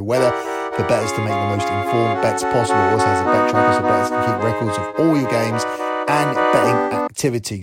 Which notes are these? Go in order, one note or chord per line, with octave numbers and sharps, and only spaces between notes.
E4 G4 A#4 D5 F#5
E4 G4 A#4 D5 F#5
E4 G4 A#4 D5 F#5
C#4 F4 G#4 C#5 F5
C#4 F4 G#4 C#5 F5
C#4 F4 G#4 C#5 F5
C#4 F4 G#4 C#5 F5
C#4 F#4 A4
C#4 F#4 A4
C#4 F#4 A4
C#4 F#4 A4
B3 D#4 F#4
B3 D#4 F#4
B3 D#4 F#4
B3 D#4 F#4
D#4 G#4 C5
D#4 G#4 C5
D#4 G#4 C5
D#4 G#4 C5
D#4 F#4 B4 D5
D#4 F#4 B4 D5
D#4 F#4 B4 D5
D#4 F#4 B4 D5
B3 D4 G4
B3 D4